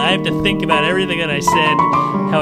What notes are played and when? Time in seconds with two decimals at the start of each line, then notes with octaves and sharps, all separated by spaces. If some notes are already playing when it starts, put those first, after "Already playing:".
Already playing: G3 A#3 B5 C#6
0.11 D#3
0.31 D#3
0.51 G3
0.70 A3 B5 C#6
0.92 D3
1.12 D3
1.31 F3
1.47 B5
1.52 A#3 A#5 C6
1.65 A#5 C6
1.72 D3
1.79 B5 C#6
1.92 D3 C6 D6
2.14 G3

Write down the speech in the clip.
I have to think about everything that I said, how